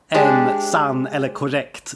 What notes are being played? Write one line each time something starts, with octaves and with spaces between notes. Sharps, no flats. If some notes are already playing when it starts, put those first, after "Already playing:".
G#3 D4 G4